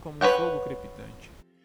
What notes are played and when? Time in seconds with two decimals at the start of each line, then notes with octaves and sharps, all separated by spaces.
0.21 B4 C#5 F#5 G5